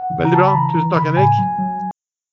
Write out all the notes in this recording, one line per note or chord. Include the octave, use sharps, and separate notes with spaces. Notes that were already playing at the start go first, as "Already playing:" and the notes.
Already playing: F#5
C#3
A#5
C#3 A5
B5
E3 A#5
E3
C#3 B5
A2 G#5
F#3
F#3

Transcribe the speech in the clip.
Veldig bra. Tusen takk, Henrik.